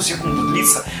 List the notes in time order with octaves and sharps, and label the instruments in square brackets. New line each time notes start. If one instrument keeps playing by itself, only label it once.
[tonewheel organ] D3 A3 [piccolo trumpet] D6